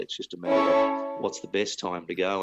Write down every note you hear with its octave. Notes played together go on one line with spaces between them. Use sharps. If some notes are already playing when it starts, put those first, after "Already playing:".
C#4 E4 A4 C#5